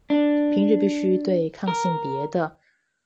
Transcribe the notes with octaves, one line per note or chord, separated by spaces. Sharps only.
D4
A#4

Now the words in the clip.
平日必须对抗性别的